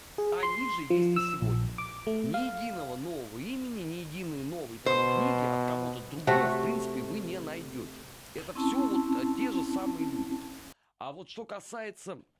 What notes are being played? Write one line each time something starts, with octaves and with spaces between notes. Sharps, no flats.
G#4
C6
F3
E6
A#1
D6
A3
F5
B2 C5
C3 A3 F#4
C4 C#4 E4 A5